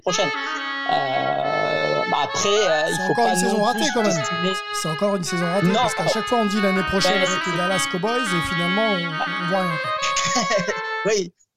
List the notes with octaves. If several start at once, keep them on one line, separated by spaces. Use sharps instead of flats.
G#4
A4
C#4
D#4
C#4
A4
C#5
D#5
F#5
A5
G#5
F#5
E5
A4
G#4
F#4
G#4
A4
C5
A4
A4
G#4
F#4
D#4
C#4
C#4
D#4
E4
D#4
C#4
D#4
C#4
C#4
D#4
C#4
D#4
C#5
C5
D#5
C#5
C#5
C5
A4
A4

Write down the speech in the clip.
prochaine euh, bah après euh, il faut encore pas une saison ratée quand même. C'est encore une saison ratée Non. parce qu'à chaque fois on dit l'année prochaine Ouais, avec les Dallas Cowboys et finalement on, on voit rien quoi. Oui.